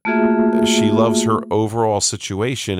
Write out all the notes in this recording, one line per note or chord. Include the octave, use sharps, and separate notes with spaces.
A3 A#3 F4 F#4 G#4 E5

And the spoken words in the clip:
She loves her overall situation.